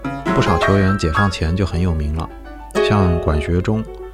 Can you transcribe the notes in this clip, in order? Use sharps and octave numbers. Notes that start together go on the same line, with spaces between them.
C#3
A2 F#3 G#3 E4
G#4 C5 G5
A#1 D#5 E5 C#6 G6 A#6
E6
C#6 D#6 F6 G#6
F#4 G#4 D#5 E5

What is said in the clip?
不少球员解放前就很有名了，像管学忠、